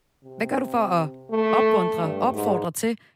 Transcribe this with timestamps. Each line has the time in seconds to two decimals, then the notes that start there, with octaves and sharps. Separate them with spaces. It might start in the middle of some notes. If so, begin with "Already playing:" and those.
0.24 C3
1.31 A3
2.01 G2
2.33 G#2